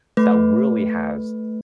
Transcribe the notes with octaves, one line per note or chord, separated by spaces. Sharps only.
A3 B4